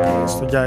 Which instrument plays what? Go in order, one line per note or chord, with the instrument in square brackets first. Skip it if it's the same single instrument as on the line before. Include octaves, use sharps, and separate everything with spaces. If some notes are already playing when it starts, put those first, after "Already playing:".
Already playing: [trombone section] F2 [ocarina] C5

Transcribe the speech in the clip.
que esto ya